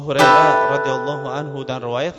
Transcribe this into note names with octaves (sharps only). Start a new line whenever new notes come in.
G4 A4 B4 E5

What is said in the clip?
hurayra roziyallohu anhudan rivoyat